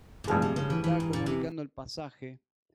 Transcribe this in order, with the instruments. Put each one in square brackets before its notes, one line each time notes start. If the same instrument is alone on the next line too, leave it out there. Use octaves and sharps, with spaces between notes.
[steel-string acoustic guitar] A#2
[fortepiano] G2 F3 G#3 [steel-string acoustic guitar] C3
[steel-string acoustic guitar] C3
C#3
E3
E3
G#2
A#2
C3